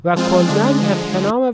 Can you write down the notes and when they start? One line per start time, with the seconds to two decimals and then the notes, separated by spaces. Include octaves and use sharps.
0.16 F3 G#3 C4 F4
0.47 D3 G#3 D4
0.78 D3 F3 G#3